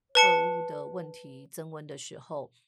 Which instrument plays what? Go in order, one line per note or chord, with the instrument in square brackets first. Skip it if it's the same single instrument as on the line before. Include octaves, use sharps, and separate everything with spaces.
[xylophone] B4 A5 C#7